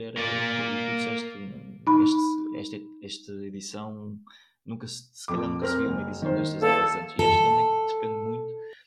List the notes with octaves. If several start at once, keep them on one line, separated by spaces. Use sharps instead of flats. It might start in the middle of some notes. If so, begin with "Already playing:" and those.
A#3 D5
D#4 B5
F2 D6
C4 A#4 F6
F#1
D#3 C5
E2 A#3 A4
A4